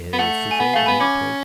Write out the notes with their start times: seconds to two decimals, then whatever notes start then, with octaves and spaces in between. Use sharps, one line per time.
0.13 B3
0.19 A3 F#5
0.51 G#5
0.59 B3 F#5
0.73 A3 F5 G#5
0.86 B3 G#5 B5
1.00 C#4 B5 D6